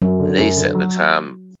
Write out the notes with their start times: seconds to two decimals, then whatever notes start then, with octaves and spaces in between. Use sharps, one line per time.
0.02 F#2 F#3
0.20 D3
0.38 F#2
0.57 D3
0.75 F#3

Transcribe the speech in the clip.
niece at the time.